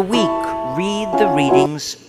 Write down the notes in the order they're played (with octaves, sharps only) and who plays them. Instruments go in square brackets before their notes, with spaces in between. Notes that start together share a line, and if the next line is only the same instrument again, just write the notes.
[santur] E4 E5 A5 C#6
C#4 F4 C#5 F#5
F#3 E4 C#5 C6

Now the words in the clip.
week, read the readings